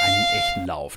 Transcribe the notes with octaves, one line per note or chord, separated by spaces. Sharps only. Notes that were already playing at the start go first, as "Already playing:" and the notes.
Already playing: F5